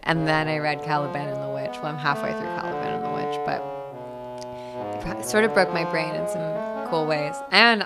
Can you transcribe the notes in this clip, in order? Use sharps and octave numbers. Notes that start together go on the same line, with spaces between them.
C#3
B2
D3
F3
G#3
B3
A3
F3
F3
D3
D3
C#3
B2
G#2
A2
B2
D3
F3
G#3
A3
C#4
B3
C#4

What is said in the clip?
and then I read Caliban and the Witch. Well, I'm halfway through Caliban and the Witch, but it sort of broke my brain in some cool ways. And